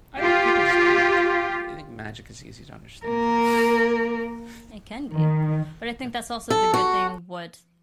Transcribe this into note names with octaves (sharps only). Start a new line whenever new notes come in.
F4 G4
A#3 A#4
D#3
A4
F#4